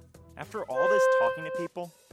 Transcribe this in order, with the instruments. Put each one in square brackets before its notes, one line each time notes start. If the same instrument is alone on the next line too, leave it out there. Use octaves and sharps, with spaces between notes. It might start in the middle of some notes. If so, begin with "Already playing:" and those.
[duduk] C5